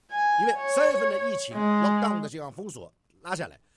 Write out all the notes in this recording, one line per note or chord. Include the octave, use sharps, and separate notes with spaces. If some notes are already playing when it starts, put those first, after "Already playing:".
G#5
C#5
G#3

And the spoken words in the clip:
因为三月份的疫情 lockdown 的这样封锁拉下来，